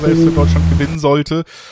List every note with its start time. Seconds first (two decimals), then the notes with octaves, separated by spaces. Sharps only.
0.06 E3
0.37 E2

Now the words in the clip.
selbst wenn Deutschland gewinnen sollte